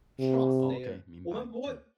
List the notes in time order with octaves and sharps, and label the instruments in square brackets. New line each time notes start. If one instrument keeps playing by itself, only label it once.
[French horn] C3